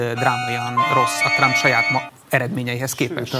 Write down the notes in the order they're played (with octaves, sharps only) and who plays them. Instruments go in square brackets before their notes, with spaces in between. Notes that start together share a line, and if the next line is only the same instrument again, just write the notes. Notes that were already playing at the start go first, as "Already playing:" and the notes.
[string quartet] F#5 D#6 F6
[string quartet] D4 D#5 F5 [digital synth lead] C6
[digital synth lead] C#7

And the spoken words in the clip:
drámaian rossz a Trump saját saját ma eredményeihez képest.